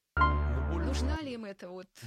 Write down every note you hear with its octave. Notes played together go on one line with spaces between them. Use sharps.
D2 C6 F6